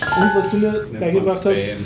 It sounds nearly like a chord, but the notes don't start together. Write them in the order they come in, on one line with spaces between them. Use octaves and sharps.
G#6 F6 A5 G#5 F#6